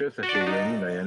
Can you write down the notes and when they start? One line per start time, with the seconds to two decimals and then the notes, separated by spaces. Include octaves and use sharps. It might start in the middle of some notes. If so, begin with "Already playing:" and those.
0.23 F#4
0.29 D5
0.35 D4
0.41 F#4
0.47 D#4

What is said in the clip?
összességében mindannyian